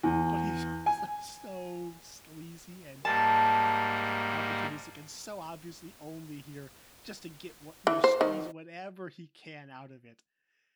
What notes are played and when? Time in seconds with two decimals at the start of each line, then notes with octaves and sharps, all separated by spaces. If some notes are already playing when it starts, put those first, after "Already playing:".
0.04 E2
0.86 G#5
3.05 G#2 G3 A#3 A5
7.87 E3
8.04 C5
8.21 D#3